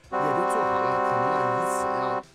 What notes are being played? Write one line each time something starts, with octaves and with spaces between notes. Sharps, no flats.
G3 C4 F#4